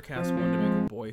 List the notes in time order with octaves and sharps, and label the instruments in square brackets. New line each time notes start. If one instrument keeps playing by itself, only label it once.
[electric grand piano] F3 [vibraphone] C4
[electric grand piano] F3
G#3